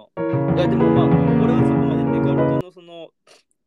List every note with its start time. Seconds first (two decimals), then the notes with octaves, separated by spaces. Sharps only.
0.17 E3 A#4 C#5
0.33 C#3
0.48 E2
0.64 A#3
0.80 E3 G#4 B4
0.96 C#3
1.12 E2
1.27 A#3
1.43 E3
1.59 C#3
1.75 E2
1.90 A#3
2.07 E3 A#4 C#5
2.22 C#3
2.38 B4 D#5